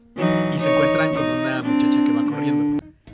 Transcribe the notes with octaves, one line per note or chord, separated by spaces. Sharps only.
E3 F#3 D#4
D#4 C#5
D#4
C4 D4
D3